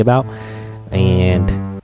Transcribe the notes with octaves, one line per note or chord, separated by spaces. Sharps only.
A2
B2
G2